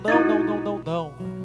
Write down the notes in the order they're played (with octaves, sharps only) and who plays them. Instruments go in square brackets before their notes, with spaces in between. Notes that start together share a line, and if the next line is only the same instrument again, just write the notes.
[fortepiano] D#4 F#4 [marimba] E4 G#6 A6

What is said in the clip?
Não, não, não, não, não.